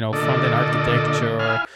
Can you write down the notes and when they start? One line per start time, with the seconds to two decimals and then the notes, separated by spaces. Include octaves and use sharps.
0.13 A#2 D3 A4 D5 D#5
1.39 E4 F5 G#5 F6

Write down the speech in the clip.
know front end architecture